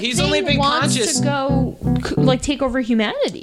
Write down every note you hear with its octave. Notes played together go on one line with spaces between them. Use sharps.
C2 C3 E3 A3
C2 C3 E3 A3
C3 G3 B3
C3 G3 B3
C2 C3 E3 B3
C2 C3 E3 B3
D3 F#3 B3